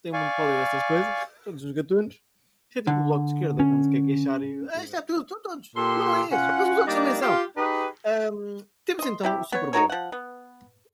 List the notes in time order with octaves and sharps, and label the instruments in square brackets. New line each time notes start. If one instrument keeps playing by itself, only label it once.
[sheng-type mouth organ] D5 F5 G#5 C#6
[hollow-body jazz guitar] D3
[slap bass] C#4
[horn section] A#2 G4 A4 C6
C#4 F4 F#5
G3 A#3 D4 D#4 D5
F4 G4
D#4 G4 G#4 B4
[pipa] D#5 C6
C3 E4 G4
B3 C#5
D#4 F#4 A#4 C#5
F3 F#5
B3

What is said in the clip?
tem o monopólio destas coisas, todos os gatunos. Isto é tipo o bloco de esquerda quando se quer queixar e. Ah, isto é tudo, são todos. Mas não é esse. Mas os outros também são. Ahm, temos então o Super Bowl.